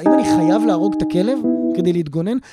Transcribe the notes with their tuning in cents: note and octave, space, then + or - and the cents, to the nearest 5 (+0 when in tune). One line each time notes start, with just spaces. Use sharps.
D#4 -10 G4 +20 G#5 +0
B3 +0 E4 +0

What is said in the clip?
אם אני חייב להרוג את הכלב כדי להתגונן,